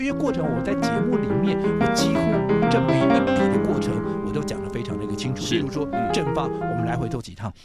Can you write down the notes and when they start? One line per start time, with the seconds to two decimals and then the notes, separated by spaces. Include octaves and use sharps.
0.09 E2 C#4
0.26 E2 C4
0.44 E2 A#3
0.56 C4
0.62 E2
0.69 C#4
0.78 E2 A#3
0.95 E2 G#3
1.12 G3 G#3
1.30 E3 G3
1.47 G3
1.64 E2 G#3
1.81 G3 A#3
1.98 E2 C#4
2.15 E2 E4
2.32 C3 G3
2.49 E2 G#3
2.62 C3 A#3
2.76 C4
2.84 C3 E4
3.01 G3 C#4
3.10 A#3
3.14 G2 C4
3.27 C4
3.35 G2 G3
3.52 E3 G#3
3.70 G2
3.87 E3
4.04 G3
4.21 G#2
4.38 G3
4.55 G3
4.72 G3
4.90 G#2
5.06 G3
5.24 G2
5.41 G2
5.59 G3
5.75 G2 C#4
5.93 G3 F4
6.09 E2 G#4
6.26 E3 A#4
6.44 G3 G#4
6.60 E2 F4
6.78 E3
6.95 E3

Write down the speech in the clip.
因为过程我在节目里面，我几乎这每一笔的过程我都讲的非常的一个清楚。例如说，正发我们来回做几趟？